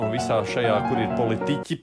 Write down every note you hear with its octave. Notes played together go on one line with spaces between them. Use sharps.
F#3 E5
A#2 F#5
A#3
F#3
A#2 F5
G5
A#2
G#5
F#3 F#5
A#2 E5
F#3
F#3 A#4